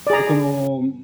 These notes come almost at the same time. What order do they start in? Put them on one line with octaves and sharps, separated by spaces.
D5 G#4 A#5